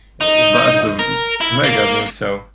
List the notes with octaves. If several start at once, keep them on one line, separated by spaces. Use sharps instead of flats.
D#4
A#4
E4
A#3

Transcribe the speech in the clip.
Jest Bardzo, mega bym chciał.